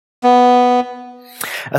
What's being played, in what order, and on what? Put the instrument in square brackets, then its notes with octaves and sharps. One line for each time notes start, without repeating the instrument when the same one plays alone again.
[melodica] B3